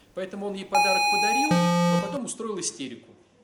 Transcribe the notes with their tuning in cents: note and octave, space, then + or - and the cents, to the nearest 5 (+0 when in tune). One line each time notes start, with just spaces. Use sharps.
G#5 -10
F3 -10